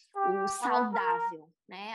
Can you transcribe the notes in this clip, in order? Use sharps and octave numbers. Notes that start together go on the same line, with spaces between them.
G4
B3
A#4